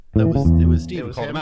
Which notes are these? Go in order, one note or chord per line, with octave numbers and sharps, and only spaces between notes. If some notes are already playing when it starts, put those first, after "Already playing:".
A2
E3
C#3
E2